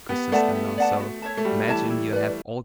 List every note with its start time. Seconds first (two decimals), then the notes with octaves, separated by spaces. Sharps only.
0.09 B3 G4
0.32 A3 D5 F#5 A5
0.55 G4
0.78 D5 F#5 A5
1.00 F#4
1.22 C#5 E5 A5
1.37 A3
1.45 G3 F#4
1.67 E3 C#5 E5 A5
1.90 E4
2.13 B4 D5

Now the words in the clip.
ecosystem now. So imagine you have all